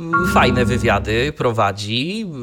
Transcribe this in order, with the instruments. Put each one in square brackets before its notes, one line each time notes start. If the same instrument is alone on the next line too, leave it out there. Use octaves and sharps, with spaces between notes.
[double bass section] C#2 G2 A#2 [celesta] C#6 F6